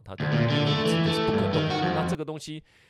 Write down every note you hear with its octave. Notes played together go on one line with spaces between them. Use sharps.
D2
A#2
D3
A3
E3
A3
G2
D#3
F#4
F2